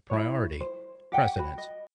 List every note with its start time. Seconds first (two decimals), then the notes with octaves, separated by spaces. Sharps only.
0.10 E4 C#5
0.61 C5
1.12 G4 F#5 G5
1.37 F#4 B5
1.58 D#5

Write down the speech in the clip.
priority, precedence,